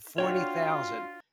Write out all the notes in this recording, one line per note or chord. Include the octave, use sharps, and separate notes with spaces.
D4 F4 F#4 C#5 G5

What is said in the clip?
40,000.